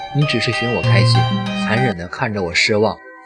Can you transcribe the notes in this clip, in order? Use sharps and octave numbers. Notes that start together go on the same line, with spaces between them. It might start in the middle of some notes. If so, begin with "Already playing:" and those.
Already playing: G5
D#5
G4
A#2 C5
G5
G3
D#5
G5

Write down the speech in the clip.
你只是寻我开心，残忍地看着我失望。